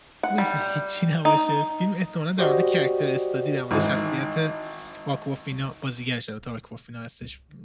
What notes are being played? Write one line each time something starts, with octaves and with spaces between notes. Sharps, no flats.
F#5
G3
D#4
F#4 G4 C5 D5 D#5
G#1 G#2 E3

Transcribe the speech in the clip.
نمی‌تونه هیچی نباشه. فیلم احتمالا در مورد کرکتر استادی در مورد شخصیت آکوافینا بازیگرش تا آکوافینا هستش